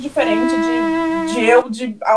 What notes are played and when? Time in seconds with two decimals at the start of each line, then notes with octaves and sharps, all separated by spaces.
0.19 E4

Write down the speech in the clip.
diferente de, de eu de,